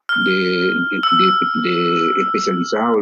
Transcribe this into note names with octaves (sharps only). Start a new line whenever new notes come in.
F6
E6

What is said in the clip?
de, de, especializados,